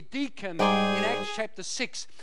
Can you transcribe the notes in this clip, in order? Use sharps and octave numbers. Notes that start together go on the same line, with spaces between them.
G#2 G3 G#4 C5 D5 G5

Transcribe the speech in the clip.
deacon, in Acts chapter 6,